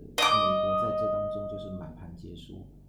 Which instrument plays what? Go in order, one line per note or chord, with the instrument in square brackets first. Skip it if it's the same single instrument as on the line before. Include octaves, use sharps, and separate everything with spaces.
[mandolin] D#5 D6